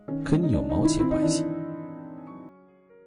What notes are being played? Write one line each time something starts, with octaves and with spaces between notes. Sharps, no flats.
D#3 C#4
C#4
G#3
D#4
C#4 D4
D#4
D#3
E4
C4 E4
D#4
E3 D4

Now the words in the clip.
跟你有毛钱关系？